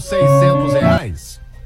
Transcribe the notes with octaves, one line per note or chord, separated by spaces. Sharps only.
C#5
C#3
D4
C#5
F2 A#2 E5